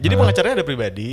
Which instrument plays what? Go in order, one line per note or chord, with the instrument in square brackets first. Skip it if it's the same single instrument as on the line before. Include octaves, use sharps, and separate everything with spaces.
[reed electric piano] B4